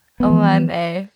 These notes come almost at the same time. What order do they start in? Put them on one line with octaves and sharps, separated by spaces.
B3 F3 E3